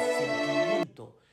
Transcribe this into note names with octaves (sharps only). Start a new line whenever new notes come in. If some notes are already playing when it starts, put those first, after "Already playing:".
Already playing: B3 D4 A4 E5
A3 D4 F4 A4